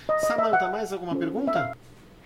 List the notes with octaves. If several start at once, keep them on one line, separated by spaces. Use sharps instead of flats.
D#5
D#5
E5
F#5
C#4 F4 A4 C5
E5
F5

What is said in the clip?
Samantha, mais alguma pergunta?